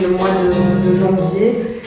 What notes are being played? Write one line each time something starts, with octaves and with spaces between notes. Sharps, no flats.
A3 A#3 C4 D#4 F4
C2 A2 D#3 A#5 C#6 D6
A#1 C#6